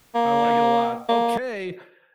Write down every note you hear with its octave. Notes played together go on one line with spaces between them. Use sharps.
A#3
A#3